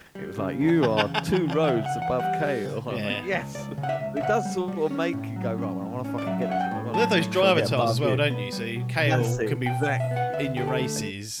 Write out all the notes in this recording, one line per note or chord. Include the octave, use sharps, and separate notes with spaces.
G3
C#3
E2
C#3
E2
E3
E2 D5
F#5
E5
C#3
F#5
E2 F#5
G3 F#5
G3
C#3
C#2
B3
C#2
C#2 D5
C#3
F#5
E5
C#2
E5
C#3 F#5
G3
G3
C#4
A2
F#3
C#4
A2
C#4
D5
F#3 E5
E5
C#4 F#5
G5
A2
F#3 A5
A2
A2
B2
B2
B2
B3
G3
B2
B2
B3
B2
B2 G5
G5
B2
E5
B3
F#5
D2 E5
D3 G4
A4
A3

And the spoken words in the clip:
It was like you are two roads above Kale. Yeah. like, yes. It does sort of make you go right. Well, I want to fucking get this. Well, there's those driver tiles as well, don't you? So Kale That's can be exact- in your races,